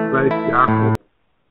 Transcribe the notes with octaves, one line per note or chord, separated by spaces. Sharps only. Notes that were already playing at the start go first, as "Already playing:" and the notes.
Already playing: E3 A3
E4
A2